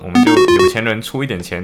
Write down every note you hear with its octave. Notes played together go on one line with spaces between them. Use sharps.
B3
D#4
F#4
F4
F#4